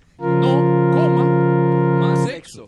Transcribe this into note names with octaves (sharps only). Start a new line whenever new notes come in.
C#3 F3 F4 A#4